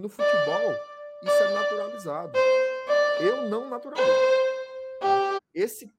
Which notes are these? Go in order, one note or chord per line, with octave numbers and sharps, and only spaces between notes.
D5
D5
C5
D5
C5
G4